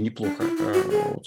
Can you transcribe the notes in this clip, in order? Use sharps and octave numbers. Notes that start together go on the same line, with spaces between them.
D4
E4
E4
F#4
G#4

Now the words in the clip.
неплохо. А вот